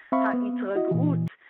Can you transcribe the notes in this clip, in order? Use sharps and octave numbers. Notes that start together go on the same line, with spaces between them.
C4 E5 F5 B5 C#6
B3
E4 F#4 D#5
A#2 E3